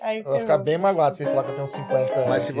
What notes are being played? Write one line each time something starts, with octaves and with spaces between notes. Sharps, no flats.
C#4 D#4 F4 C#5 D#5
F#4 G#4
G3 A#5
G#3 G4 C5
G#4 E5
G#3 A3 B3 D4 F4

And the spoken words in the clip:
Aí Eu vou ferrou. ficar bem magoado se ele falar que eu tenho uns 50 anos. Mas se aqui.